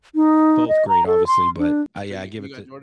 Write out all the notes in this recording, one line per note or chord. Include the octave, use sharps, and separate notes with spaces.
D#4
D#5
A#5
A4
C6
D4